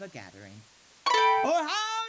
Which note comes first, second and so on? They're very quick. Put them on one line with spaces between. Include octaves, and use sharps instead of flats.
C#6 B5 A4 G5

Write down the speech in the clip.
a gathering, or how